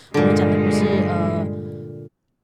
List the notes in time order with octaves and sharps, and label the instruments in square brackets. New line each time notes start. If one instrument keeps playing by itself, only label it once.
[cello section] G2 G3 G#3 [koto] A#2 D3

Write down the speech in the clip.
我们讲的不是呃